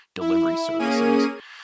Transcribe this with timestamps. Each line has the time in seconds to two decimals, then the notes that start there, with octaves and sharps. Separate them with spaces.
0.20 E4
0.79 A#3 C#4 G#4 D#7